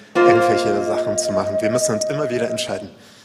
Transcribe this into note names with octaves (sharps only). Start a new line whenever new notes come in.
A#3 F4 C5 D#5